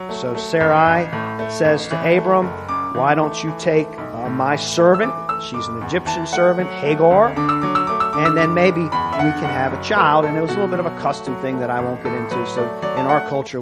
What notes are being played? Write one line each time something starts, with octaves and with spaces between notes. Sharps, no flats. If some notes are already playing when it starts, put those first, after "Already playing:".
Already playing: F#3
A3
A3
A1
A1
A2
A3
A1
E3
A3
F#1
F#2 D6
E3
A3
E3
A3
B1
A2
E3
A3
E6
E3 D6
A3 E6
F#1 D6
E2
E3 A5
A3 F#5
F#3
A3
D2
D3 D6
E6
F#3 D6
E6
A3 D6
E6
D3 D6
E6
F#1 D6
F#1
E2 B5
E5
D3 F#5
F#1 F#5
F#3
A3 B4
B1 A4
B2 F#4
F#3
A3
F#3
A3
A1
A2 A4
F#3 B4
A3 D5
F#3 D5
A5
A3 F#5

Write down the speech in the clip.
So Sarai says to Abram, Why don't you take uh, my servant? She's an Egyptian servant, Hagar and then maybe we can have a child. And it was a little bit of a custom thing that I won't get into. So in our culture,